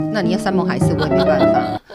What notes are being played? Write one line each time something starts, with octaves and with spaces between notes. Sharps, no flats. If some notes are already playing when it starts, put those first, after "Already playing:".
Already playing: D#3 D#5
A3
F#3
D#2
F#3 E5
D#5
A2 E5
F#5